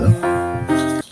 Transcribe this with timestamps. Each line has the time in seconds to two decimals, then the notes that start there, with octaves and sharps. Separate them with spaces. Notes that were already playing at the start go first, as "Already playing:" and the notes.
Already playing: F3
0.23 F2 F4
0.68 C3 D#4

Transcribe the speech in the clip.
Ne?